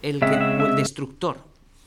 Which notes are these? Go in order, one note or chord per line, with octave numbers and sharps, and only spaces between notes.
C#3 G#3 C4 E5
F#5
E5
E5